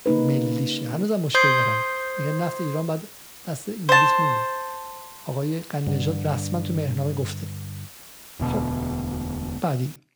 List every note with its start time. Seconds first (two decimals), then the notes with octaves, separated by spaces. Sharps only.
0.06 C#3 A#3 D#4 B4
1.34 C5 C6 D#6 G6 G#6 C7
3.89 C5 A5
5.87 G2 D3
8.40 E1 D2 B2